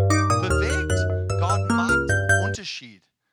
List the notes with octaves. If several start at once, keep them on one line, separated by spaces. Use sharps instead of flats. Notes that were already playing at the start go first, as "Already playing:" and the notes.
Already playing: G2
D#4 D6
A#2 D#6
D#2 F6
D#2 F#6
F#2 F#6
F#2
G2 E6
G2 E6
A#3 F6
C#2 F6
G2 G6
G2 G6